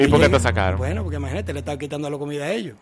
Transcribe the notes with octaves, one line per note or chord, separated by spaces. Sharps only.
F2 A#2